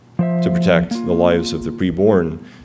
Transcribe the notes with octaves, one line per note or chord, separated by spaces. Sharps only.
F3 C5 E5
A#3 F4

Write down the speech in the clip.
to protect the lives of the preborn